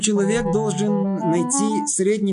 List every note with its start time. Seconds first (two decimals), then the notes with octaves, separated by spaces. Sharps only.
0.15 F#3
0.21 E3
0.44 E3
0.54 D3
0.87 E3
1.04 G3
1.20 A3
1.37 B3
1.53 C#4
1.70 D4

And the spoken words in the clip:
человек должен найти средний